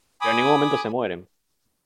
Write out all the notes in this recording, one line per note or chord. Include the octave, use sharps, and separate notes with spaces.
G#5 B5 D6 D#6